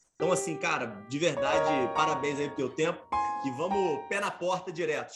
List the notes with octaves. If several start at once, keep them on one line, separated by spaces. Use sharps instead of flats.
G4
C#5
D#5
A#4 C#5
G5 A#5
A#5 C#6
G#5 C6
G5 A#5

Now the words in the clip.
Então, assim, cara, de verdade, parabéns aí pelo teu tempo e vamos pé na porta direto.